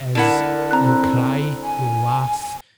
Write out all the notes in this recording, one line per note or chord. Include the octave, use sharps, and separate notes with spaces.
D3 E4 A#4 F#5
C4 A#5 F#6
G#5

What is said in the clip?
is, you'll cry, you'll laugh.